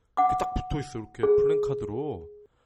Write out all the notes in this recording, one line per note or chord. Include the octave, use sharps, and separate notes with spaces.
F#5 D6
G#4